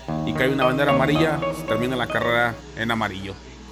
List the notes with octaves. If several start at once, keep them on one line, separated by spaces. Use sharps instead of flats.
D#2
D#3
D#3 D#5
D#2 C#5
E2 D#5
D#3 C#5
D#3 C#5
E2
D#5
E2 C#5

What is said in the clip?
y cae una bandera amarilla, se termina la carrera en amarillo.